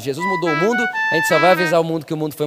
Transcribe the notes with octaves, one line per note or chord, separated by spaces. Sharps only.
B5
E4
F#5
A5
E4
D#4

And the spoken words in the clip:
Jesus mudou o mundo, a gente só vai avisar o mundo que o mundo foi